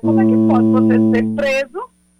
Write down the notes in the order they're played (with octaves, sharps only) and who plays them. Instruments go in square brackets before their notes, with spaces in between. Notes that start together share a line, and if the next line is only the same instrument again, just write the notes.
[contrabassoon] A2